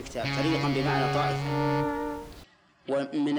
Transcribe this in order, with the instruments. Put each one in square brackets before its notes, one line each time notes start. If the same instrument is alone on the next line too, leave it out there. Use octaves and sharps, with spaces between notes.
[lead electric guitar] C#3
[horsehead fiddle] G#4 F#5
D4 A#4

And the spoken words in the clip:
الكتاب فريقا بمعنى طائفة. ومن